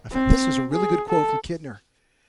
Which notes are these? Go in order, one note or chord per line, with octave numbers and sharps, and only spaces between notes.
C4
G#4
A4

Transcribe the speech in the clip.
I thought this is a really good quote from Kidner.